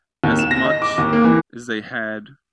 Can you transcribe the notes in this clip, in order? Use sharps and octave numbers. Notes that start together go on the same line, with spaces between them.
D#2
E7
A#6
D#5
D6
D#2
A#3
E3